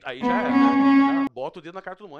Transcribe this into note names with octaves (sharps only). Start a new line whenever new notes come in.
B3
C#4
C#4